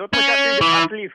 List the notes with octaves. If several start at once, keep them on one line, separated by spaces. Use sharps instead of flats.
C#4
E3